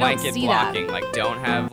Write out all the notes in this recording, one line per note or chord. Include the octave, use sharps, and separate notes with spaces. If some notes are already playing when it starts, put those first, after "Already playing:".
Already playing: A2 F3 C4
C5
G4
A4
B4
C5
D5
C5
A2 F3 B3 A4